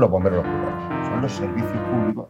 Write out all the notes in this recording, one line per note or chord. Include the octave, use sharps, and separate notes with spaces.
G2
D3 F3 F4
F2 F4
C3 D#3
G2
F3
G2 D#4
F4
F3 D#4
D4